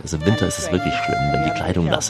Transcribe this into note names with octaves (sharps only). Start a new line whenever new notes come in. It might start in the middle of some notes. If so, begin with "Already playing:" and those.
D5
F5